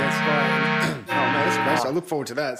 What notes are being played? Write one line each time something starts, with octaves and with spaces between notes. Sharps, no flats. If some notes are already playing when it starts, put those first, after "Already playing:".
Already playing: D#3 F#3 A3
A#4
A#2 F#3 C4 D#4 C5
A4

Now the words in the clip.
Yeah, it's quite. oh man, that's a great. So I look forward to that.